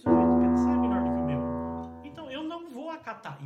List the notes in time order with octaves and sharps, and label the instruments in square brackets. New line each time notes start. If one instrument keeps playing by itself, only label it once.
[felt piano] E2 B3 F4